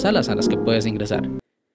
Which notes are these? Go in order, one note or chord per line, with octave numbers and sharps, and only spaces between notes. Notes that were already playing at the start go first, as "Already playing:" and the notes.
Already playing: G#2 F3 G#3 C4 C#4
A#3
G#3
A#3
G#2 F3 G#3
C3 G3